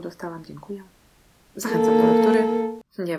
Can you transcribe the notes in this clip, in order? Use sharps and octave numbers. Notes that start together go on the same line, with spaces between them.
A#3 A4